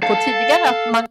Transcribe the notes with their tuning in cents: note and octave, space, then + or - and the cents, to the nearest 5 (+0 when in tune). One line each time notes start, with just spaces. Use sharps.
A4 +0 F5 +0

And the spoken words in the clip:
på tidigare, att man